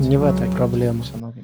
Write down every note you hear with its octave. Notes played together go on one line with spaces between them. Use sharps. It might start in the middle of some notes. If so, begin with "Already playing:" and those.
Already playing: C#2 C#3
F#3